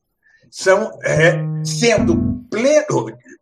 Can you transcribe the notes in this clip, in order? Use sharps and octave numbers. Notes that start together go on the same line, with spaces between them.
D#3
D#1 G2 A3 B3